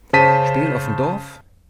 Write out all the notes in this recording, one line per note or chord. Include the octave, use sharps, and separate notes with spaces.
C#3 C5 A5 B6 D#7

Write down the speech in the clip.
Spiel auf dem Dorf